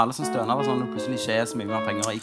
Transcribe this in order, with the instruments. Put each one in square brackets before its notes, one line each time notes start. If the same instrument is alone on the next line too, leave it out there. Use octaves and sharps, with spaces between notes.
[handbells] A3 [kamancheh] F#4
[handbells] F#4
[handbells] A3 [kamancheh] G#4
[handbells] F#4
[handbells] D#4 [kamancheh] C5
[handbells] D#4
A4
D#4
[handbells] A3 [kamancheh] C#5
[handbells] D#4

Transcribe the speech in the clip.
alle som stønader sånn når det plutselig ikke er så mye mer penger i Nei,